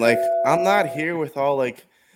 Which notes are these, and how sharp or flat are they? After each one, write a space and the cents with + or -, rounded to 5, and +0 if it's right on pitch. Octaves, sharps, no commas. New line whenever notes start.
F#4 -10 B4 +25 E5 +35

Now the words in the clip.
Like, I'm not here with all like